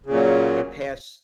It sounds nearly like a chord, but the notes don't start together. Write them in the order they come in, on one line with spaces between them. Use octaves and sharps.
C#3 A#2 F#3